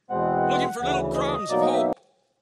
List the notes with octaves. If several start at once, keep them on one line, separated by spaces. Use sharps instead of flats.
E2 B2 G#3 C4 F#5
D2 C#3 E3 F#5
D#5
B2 F#3 A#3 D#4 D5
D#5
E5